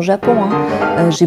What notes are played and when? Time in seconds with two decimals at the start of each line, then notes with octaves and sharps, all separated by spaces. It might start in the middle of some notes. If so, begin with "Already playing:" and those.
0.23 C#3 F3 G3 F4 G#4
0.50 D3 D4 A#4 C6 D#6
0.68 G2 G#3 C#5 D#5 F#5
0.80 D#4 G4 A4 B4 F5 F6
0.99 A3 G4